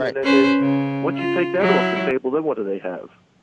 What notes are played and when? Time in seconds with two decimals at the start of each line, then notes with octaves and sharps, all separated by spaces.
0.24 C#4 B4 C5
0.60 C#3
1.16 F4
1.60 F#3 E4